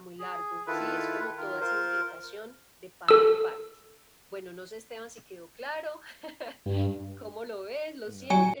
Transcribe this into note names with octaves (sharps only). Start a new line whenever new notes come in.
G#4
D#3 E4 F4 A4 B4
D#3 F4 A#4
F4 A#4 C5
A4 E6
G2
F#3 G#5